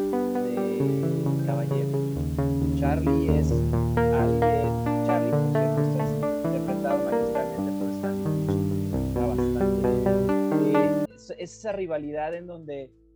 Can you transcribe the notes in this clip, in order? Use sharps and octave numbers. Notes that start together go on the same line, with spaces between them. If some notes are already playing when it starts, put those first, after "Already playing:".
Already playing: G3 D4
B3
B3
G3
C#3
E3
C#3
C#3
C#3
C#3
D#2
C#3
D#2
D#2
C#3
D#2
A#2
A#2
A#3
A#2
A#3
A#2
D4
D4
D3
A3
D3
A3
D4
E3
G3
D4
A#3
D4
G2
G2
G3
D#3
G2
G2
C2
B2
B2
G3
B2
G3
D4
D#3
D4